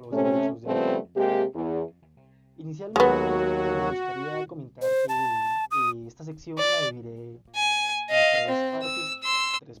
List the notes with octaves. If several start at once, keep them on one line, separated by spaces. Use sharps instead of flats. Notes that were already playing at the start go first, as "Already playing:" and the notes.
C3 A3 C#4
C#3 F3 G3 A3 B3 C4
C3 G#3 A#3 G4
E2
D#2 F#3 G#3 B3 F#4
C5
A5
D#6
D5
G#5
D#5 F5
C4
E6
C6 E6